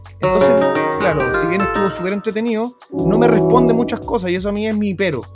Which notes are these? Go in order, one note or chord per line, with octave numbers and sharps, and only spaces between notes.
F#3
C#3
D#4
D#3
G#3
G4
F4
A4
D#4
G2 E3 C#4 D#4 F#4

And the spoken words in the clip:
Entonces, claro, si bien estuvo súper entretenido, no me responde muchas cosas y eso a mí es mi pero.